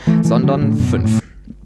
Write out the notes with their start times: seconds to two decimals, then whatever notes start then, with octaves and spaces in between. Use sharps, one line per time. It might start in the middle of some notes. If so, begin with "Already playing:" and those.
0.07 E3 A3
0.25 E3 A3
0.43 D3 F#3
0.55 E3
0.61 A2 D3
0.79 F#2 B2
1.04 A2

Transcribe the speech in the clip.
sondern fünf.